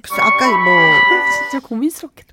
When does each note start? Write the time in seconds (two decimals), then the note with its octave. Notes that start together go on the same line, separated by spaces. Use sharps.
0.11 G3 C#4 G4 C#6
0.43 A3 E4 G4 B5
0.75 C#4 G4
1.08 B3 D4 G4